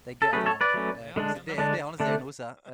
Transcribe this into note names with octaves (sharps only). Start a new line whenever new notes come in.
A4
F#3 A3 C#4 G#4 B4
A4 C#5
B4 D5
F#3 A3 C#4
D3 G#3 D4
D3 G#3 D4
D3 A3 D4